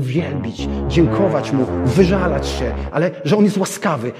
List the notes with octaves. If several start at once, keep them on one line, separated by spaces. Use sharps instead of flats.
F#2
C#2
A2
F2
C#2